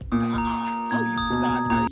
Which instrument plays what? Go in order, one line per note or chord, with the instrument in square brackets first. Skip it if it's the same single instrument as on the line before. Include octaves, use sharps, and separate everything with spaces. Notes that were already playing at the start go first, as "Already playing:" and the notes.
[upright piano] A#2 [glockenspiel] D#6
[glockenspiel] A#5
A#5
[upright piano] A#2 [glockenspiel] G#6
[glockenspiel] D#6
[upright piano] B2
[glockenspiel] A#5
[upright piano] A#2 [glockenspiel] A#5